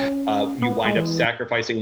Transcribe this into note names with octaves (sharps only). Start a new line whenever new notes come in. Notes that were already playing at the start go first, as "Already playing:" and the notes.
Already playing: C#4
B3
G#3
E3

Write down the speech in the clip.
uh, you wind up sacrificing